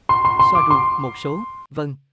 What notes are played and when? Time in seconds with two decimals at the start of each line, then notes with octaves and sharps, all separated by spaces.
0.09 C6
0.25 C6
0.39 C6
0.55 D6
0.71 C6